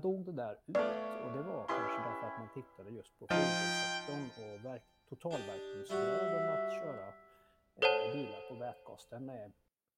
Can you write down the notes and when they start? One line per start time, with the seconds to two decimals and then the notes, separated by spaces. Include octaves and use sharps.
0.75 A3 B3 C#5 D5 F5 D6
1.68 C#4 E4 G4 B4 D#5 C6
3.30 F3 D#4 F4 G5
5.31 D4 G4 D#5
5.90 G3 F#4 E5 F#5
7.82 A4 C5 C#5 F#5 A5